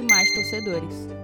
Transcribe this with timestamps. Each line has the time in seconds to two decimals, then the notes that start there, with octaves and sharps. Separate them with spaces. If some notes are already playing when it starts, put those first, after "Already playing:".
0.09 C7